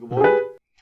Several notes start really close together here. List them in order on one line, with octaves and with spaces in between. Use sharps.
G4 G#4 B4